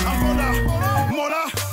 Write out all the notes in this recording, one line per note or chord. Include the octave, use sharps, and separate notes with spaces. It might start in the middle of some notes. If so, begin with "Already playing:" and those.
Already playing: F#3 F#4
B3
A#2 A#4
A#2
C#5
A#2 G#5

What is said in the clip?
Angola, Mola,